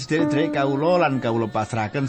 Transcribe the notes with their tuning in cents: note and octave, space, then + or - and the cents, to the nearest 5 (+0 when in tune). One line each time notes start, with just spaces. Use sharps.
D4 +25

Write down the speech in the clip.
sederek-sederek kawula lan kawula pasrahaken